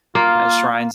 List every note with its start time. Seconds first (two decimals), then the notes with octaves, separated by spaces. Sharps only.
0.15 A#3 F4